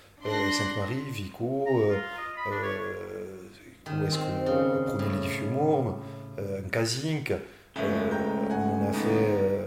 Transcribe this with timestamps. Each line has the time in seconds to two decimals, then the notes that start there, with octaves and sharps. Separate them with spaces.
0.23 D4 C6 F#6 A#6
1.66 A#5
1.90 F4
2.18 D#5
2.37 B5
2.51 D4
2.63 C#5
3.86 D#3
4.12 C4
4.46 C#3
4.99 A2
7.76 E2 C#3 G#3 A3 E5
8.11 G5 A#5 G6
8.50 F#5 G#5
8.93 D#2 B3 D#4